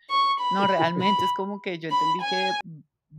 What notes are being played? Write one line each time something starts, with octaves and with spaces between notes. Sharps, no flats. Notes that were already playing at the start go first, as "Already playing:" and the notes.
C#6
B5
B5
B5
G#5